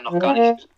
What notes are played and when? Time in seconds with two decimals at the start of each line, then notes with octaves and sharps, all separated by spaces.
0.10 F3
0.18 F#3
0.26 C#4
0.34 A#3